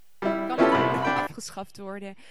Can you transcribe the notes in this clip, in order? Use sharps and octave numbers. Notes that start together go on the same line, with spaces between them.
G3 E4
B3 C#4 E4 F4 G4 A4
C2 C3 B5
D4 G5 B5